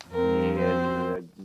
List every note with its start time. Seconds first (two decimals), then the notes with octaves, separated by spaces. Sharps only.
0.10 F2 F3 C4 A#4
0.58 C4 C5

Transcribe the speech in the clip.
ni el